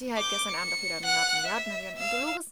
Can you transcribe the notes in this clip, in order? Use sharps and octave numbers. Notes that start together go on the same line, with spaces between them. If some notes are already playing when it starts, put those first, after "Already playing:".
D6 G6
C#7
F#5 F#6
E5
F5 E6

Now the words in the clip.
die halt gestern Abend auch wieder miaut, miaut. Und dann habe ich gesagt, Dolores,